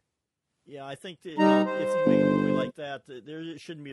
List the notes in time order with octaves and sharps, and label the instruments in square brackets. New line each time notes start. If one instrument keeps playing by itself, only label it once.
[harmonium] G3 D#4 A#5
C5
[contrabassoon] G1